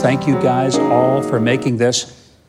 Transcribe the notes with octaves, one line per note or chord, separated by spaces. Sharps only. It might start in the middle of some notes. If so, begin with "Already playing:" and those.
Already playing: E3 G3 C4
F#3
A#3 D#4 G#4